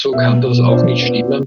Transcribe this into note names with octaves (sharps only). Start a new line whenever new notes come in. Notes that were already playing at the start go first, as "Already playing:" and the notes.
B2 E5
B2
C5
D4 D5
B3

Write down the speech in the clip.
so kann das auch nicht stimmen.